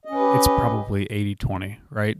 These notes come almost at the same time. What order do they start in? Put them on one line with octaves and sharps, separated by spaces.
D#5 C#4 B4 G4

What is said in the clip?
It's probably 80-20, right?